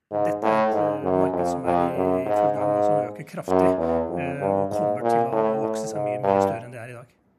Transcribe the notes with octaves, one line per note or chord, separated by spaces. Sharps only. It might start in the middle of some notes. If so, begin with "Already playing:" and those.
G#2
A2
G#2
F#2
F2
F2
F#2
G#2
G#2
F#2
E2
F2
G2
G#2
A#2
A2
A2
G#2
G2